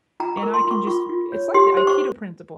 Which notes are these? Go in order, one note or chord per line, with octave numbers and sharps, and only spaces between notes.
F4 A#5
C#6
A#4
C6
F4
C#6
F4 C#6
F4
C#5
G4 C6
C5
C#6